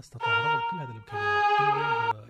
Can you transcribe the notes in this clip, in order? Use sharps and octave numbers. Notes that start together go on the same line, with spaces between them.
A#4
G#4
A#4